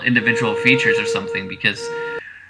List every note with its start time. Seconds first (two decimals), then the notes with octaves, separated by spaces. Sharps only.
0.21 A#4
1.79 A#4